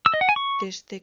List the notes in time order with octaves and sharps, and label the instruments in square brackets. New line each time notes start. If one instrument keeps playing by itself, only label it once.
[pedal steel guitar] E6
D#5
F#5
G#5
C#6